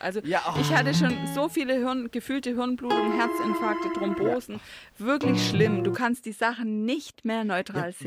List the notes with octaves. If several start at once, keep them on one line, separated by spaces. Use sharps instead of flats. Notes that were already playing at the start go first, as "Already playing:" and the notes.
D3
F3
C#4
E4 F4 G#4 C6
A#2 F#3 D4 B4
D#5
G#2 D#3 E3
F#3 F4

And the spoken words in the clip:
Also Ja, oh. ich hatte schon so viele Hirn, gefühlte Hirnblutungen, Herzinfarkte, Thrombosen. Wirklich schlimm. Du kannst die Sachen nicht mehr neutral sehen.